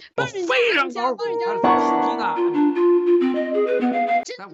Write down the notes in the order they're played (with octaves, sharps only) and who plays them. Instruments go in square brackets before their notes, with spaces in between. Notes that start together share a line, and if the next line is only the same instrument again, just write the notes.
[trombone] A#4
[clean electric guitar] B3 D4 [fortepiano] E4 F#5 C#6 [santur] C#5 D5 A#5
[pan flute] F4
D4
F4
F4
C4
D#5
G#4
B4
B3
F5
F5